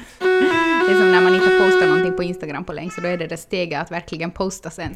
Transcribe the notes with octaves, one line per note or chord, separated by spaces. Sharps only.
F#4
E4
F#4
F#4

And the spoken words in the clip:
Det är som när man inte har postat någonting på Instagram på länge, så då är det det steget att verkligen posta sen.